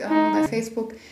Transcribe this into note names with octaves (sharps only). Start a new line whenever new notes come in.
D#4